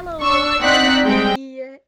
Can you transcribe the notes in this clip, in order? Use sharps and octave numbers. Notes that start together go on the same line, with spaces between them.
D4 C#6 E6
C4 D#4 D5 F#5 F#6 B6
G3 G#3 C4 G5